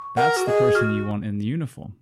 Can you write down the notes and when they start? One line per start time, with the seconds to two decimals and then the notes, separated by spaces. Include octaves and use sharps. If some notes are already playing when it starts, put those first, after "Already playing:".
Already playing: C#6
0.17 A#4 F#5
0.37 F#4
0.47 G#4 D#5
0.75 F#4 F6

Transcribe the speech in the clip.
That's the person you want in the uniform.